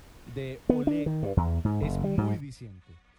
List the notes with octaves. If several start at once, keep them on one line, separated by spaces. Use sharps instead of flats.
B3
D4
D#3
G2
E2
G#2
F#1
G3
G#2